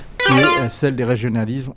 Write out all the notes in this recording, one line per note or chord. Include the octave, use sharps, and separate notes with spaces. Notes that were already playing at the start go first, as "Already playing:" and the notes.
B4
G4
C#4
D5
F4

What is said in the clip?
qui est euh, celle des régionalismes.